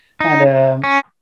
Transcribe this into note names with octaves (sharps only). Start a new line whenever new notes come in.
D#4
C#4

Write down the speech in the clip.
And um,